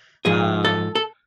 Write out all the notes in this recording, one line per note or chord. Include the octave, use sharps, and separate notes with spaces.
G#2 F3 G#4
A4
A4